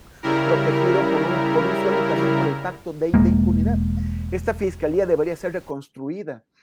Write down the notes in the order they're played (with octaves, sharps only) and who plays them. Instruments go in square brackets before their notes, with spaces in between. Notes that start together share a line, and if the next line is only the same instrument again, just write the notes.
[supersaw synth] C#3 G3 E4 A#4
[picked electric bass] E1 E2 G#3 A#3